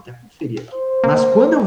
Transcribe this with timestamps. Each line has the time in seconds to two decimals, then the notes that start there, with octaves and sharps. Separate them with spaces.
0.73 C5
1.04 A#3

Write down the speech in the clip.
até conferir aqui. Mas quando eu